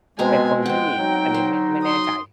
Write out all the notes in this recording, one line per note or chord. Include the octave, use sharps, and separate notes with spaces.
B2 G#3 C4 G#5 A#5
C4 F#5 G5
F#3 D#4
C5
C6 D#6